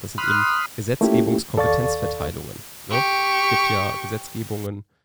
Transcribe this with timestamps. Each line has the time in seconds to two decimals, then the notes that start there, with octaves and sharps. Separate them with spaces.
0.18 B5 C6 D#6 F6 F#6
1.01 A3 A#3 C#4 E4 F4 G4
1.57 D#2 A4 D5 F5 C#6 A6
2.91 G4 C#6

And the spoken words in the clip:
Das sind eben Gesetzgebungskompetenzverteilungen. Ne? Es gibt ja Gesetzgebungen,